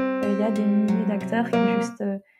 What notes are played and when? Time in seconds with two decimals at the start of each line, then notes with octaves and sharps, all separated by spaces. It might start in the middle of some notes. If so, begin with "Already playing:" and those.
Already playing: G3 C4
0.23 G4
0.56 G3
0.88 F#3
1.21 C3
1.53 F#3 A#3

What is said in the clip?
il y a des milliers d'acteurs qui juste